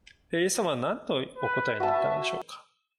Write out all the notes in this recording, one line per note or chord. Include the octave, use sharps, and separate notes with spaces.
B4
F#4 E5 A5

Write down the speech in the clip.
イエス様は何とお答えになったかでしょうか